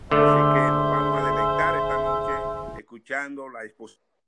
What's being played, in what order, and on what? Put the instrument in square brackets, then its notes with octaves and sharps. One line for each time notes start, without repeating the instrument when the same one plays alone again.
[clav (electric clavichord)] D3 A3 [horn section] G#4 C5 E5